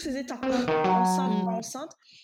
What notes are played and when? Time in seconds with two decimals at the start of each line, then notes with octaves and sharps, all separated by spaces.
0.02 B3
0.43 C4
0.52 B3
0.64 C3
0.68 D#3
0.84 F#3